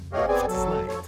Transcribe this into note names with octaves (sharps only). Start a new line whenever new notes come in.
A3 G4 C#5 D#5 F5
B3 C4 G#4 D5 G#5
F#3 A4
F3 A4 C#5